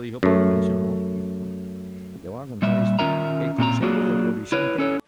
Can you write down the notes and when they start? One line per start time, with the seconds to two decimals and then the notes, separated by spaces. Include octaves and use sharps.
0.23 F#2 A3
2.62 A#2 G3 E5
2.99 D#3 C#4 F4 A#4 E5 A#5
3.58 A#2 C4 A4 A#5
3.82 F#3 A#3 D4 F4 F#4 G#4
4.52 E4 B4 C#5
4.78 C#4 A4 C#5